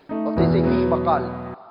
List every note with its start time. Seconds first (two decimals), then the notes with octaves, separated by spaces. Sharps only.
0.09 A3 D#4
0.37 E2 B2 E3
0.64 F#3 B3